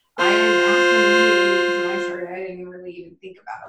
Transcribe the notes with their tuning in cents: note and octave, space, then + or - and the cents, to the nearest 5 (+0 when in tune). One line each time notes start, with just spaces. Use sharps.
F4 +15 C5 +0